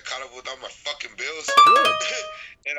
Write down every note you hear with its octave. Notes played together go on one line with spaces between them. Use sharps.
C#5
D6
E6
C#5
D#5